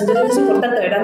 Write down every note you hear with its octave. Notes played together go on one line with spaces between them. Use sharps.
B4
F5
A4
B4
G4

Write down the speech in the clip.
Entonces eso es importante, ¿verdad?